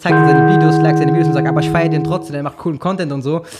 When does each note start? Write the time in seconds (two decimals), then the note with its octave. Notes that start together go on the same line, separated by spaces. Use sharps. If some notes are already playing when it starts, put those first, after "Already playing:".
0.09 D#3 E4 G#4 F#5 C6 G6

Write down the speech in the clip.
zeigt dann seine Videos, like seine Videos und sagt, aber ich feiere den trotzdem, der macht coolen Content und so.